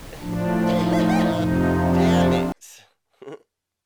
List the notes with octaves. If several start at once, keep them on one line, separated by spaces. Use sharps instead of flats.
A2 F3 D4
D#4
F2 C3 F3 D#4
D4